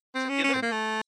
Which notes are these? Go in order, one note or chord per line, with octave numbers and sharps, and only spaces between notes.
C4
C#4
C#4
C4
A#3
A3